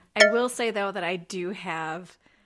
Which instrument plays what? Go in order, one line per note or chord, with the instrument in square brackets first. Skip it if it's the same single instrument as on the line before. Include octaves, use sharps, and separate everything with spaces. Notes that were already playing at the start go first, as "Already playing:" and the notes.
[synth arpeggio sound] D#5 E5 F6 A6 C#7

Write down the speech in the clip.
I will say though that I do have